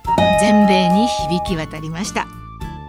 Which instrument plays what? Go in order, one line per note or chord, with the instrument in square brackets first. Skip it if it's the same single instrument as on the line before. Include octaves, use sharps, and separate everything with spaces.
[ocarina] A#5
[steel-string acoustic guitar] D#5 [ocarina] G#5